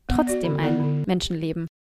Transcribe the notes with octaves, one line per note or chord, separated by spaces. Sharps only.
B3
F#4 D5
D3
B3 E4 A4 D5
D3